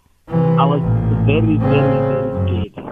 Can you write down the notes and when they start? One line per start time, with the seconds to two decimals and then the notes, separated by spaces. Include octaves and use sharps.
0.28 C3 E3
0.81 A1 A#2
1.60 C#3 C4
2.32 F#2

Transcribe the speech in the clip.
I was very, very, very scared